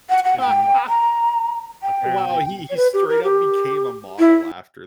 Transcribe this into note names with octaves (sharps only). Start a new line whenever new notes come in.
F#5
F#5
G5
A#5
G5
C#5
B4
G4
A#4
G4
E4